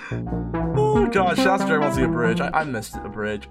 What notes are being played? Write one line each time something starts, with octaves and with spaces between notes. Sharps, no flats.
A#1
A#1
E3
C3
A#3
C2
C4
G3
E4
E3
F3